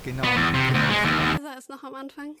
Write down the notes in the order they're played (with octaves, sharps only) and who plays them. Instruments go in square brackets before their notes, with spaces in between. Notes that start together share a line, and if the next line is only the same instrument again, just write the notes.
[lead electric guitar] B3
E2
C3
D2
G#3
D#2
D#2